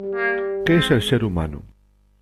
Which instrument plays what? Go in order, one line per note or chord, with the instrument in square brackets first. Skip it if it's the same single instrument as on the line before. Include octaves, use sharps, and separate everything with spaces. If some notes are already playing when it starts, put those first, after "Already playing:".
Already playing: [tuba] G3
[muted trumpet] A#3
[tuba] G#3 [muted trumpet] C4